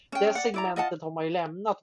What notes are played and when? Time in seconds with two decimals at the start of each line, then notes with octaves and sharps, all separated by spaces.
0.12 C#4 G5
0.35 D5 F#5
0.54 E4 D5 A#5
0.76 F4 D#5 F#5 A5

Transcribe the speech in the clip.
det segmentet har man ju lämnat.